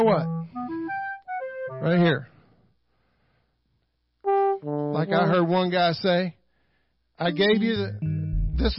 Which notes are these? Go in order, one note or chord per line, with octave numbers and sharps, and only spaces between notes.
E3
B3
E4
G5
F#5
C5
C3
F5
G4
D3
G3
D4
G3
G#2
G2 D#3
F1
B1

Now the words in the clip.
what? Right here. Like I heard one guy say, I gave you the, this